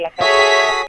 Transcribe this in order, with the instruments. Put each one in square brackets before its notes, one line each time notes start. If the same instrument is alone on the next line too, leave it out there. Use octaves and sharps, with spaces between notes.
[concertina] F#4 A4 D#6 [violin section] G#4 B6 [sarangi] C#5 [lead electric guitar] E5